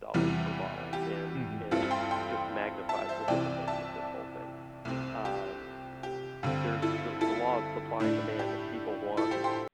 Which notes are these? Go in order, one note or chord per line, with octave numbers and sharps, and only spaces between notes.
E2 C3 E3 G3
G4
G2 G3 C4 E4 A4
G5 C6
G5 C6
E5 A5
C5 E5
C2 C3 E3 C4 D5 G5
E5 A5
C2 C3 A3 C4
G4
G4
G2 D3 C4
E4 A4
E4 A4
A2 A3 D4 E4
G4
E4 A4
G4 C5
G5 C6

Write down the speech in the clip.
dollars per bottle, and Mhm. and just magnifies the difficulty of this whole thing. Um, there's the the law of supply and demand. If people want